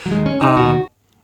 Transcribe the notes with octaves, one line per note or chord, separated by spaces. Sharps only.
F#3
D#2 D#3 G#3
C#4
D#4
D#2 D#3 F#4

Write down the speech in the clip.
A